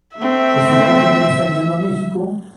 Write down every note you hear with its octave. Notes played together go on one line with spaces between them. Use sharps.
A3 C4 E5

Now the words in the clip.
Entonces ya la gente no está yendo a México,